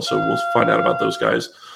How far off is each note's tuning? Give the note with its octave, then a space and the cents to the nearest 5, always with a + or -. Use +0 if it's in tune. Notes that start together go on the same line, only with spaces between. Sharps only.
F5 -25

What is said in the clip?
So we'll find out about those guys